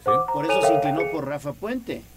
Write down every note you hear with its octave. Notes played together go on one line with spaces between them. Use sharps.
C5 F#5 D6
A#5
A4 C#5 G#5 D#7 F7
A4 A#4 C#5 E5 F5 G5
G5
G#4 C#7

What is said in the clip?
Sí. Por eso se inclinó por Rafa Puente.